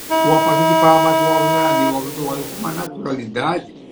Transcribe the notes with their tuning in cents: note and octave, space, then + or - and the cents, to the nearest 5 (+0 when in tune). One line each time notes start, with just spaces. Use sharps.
E4 -45